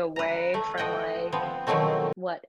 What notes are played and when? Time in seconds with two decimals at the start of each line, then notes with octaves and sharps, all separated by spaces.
0.16 B4 A#5
0.54 A3
0.78 F3 D#5 F#5 G5
1.32 F3 B3 C4
1.67 B2 D#3 F3 F#3 A3 C4